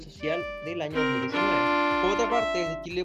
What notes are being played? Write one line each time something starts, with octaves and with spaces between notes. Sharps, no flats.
D5
C4 A#4
D4 F4
E5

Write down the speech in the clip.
social del año 2019. Por otra parte, desde Chile